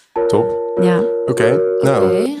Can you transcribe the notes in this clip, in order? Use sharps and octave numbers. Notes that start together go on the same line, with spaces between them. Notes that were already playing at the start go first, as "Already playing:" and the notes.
F4 A#4 C#5 A5
F4 A#4 C#5
F#4 A#4 C#5
F#4 A#4 C#5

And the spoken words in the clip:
Top. Ja, Oké, nou.